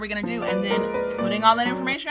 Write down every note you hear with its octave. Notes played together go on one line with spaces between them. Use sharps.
F3
D5
B4
G#3 A#4
B4
A#2 D5
F#3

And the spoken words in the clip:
we going to do? And then putting all that information